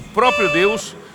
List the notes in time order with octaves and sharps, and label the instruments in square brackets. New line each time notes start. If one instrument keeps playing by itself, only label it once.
[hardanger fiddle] D5 [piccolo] E7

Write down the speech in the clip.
próprio Deus